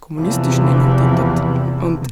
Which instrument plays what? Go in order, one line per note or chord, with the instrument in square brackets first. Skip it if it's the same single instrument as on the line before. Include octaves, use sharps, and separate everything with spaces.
[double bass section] E2 C3 E3 F3